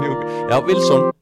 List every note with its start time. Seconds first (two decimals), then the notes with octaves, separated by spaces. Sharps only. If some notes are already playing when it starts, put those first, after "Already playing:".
Already playing: D#3 A#3 F4 A#4 D5
0.65 F3 C4 G4 C5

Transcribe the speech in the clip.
Newcastle Já, Wilson,